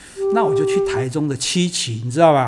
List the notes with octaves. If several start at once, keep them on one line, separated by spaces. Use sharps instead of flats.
G4